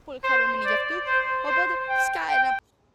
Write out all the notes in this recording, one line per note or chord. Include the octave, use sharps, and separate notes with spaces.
C5
D5
C5
C5
G5
G5